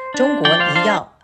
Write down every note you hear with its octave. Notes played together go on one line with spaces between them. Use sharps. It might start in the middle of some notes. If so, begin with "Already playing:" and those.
Already playing: C5
D4
F3 D5 G5
C5 F5
D4 C5 F5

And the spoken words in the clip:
中国一要。